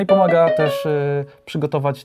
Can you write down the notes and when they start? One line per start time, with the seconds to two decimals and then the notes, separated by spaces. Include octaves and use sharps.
0.09 D5
0.28 E5
0.47 D#5
0.59 D5
0.66 C#5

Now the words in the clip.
i pomaga też e, przygotować